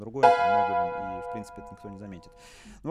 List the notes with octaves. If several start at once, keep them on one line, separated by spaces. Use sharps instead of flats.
B4 F5 G#5 B5